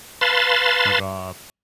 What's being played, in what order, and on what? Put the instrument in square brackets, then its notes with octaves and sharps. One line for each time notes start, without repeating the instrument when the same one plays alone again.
[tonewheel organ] B4 F5 A5 B5 C6 A6